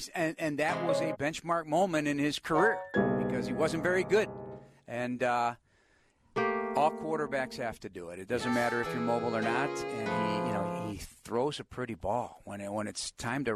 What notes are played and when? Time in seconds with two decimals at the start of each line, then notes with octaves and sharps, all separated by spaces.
0.68 C3 E3 G#3
0.89 C#5
2.54 C#5 F#5 A#5 A6
2.94 F#1 B1 G3 B4 G#6
6.36 A3 A#3 G4
8.40 G4 A4
8.83 E3 G#4 A4 D5
9.42 C#3 A#3 F4 D#5
10.06 F3 A3 B4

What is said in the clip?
and and that was a benchmark moment in his career because he wasn't very good, and uh, all quarterbacks have to do it. It doesn't yes. matter if you're mobile or not. And he, you know, he throws a pretty ball when it, when it's time to